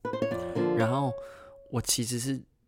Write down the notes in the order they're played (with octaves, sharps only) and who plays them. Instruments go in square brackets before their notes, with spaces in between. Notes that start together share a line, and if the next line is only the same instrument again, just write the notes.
[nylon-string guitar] B4
C5
C#5
F2 D5
D3 F3 A#3
C#5